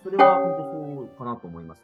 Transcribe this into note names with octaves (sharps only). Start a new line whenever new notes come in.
C#4 G4 C#5 F#5 G5 D#6